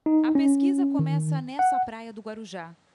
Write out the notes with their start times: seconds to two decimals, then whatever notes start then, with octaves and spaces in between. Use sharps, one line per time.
0.06 D#4
0.35 C#4
0.99 D#3
1.59 F#5